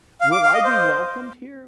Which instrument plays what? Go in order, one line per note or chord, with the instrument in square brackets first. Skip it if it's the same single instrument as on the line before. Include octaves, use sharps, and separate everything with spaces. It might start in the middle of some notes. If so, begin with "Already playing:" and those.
[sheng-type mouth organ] F5
D6
F5
D#5
C5